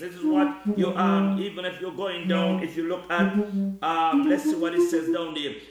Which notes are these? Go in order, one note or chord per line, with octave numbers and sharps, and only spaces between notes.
D#4
D4
G#3
G3
F3
F#3
G3
F#3
G3
G#3
G3
C#4
D#4
D4
D#4
E4
F4
E4
E4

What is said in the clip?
This is what you um even if you're going down, if you look at um, let's see what it says down there.